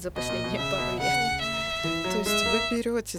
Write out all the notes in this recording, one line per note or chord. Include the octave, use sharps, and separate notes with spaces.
B2 D#5
A#2
B2
C#3 E5
B2
C#3 F#5
E5
E3
F#3
G#3 E5
A#3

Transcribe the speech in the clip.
за последние пару лет. То есть вы берете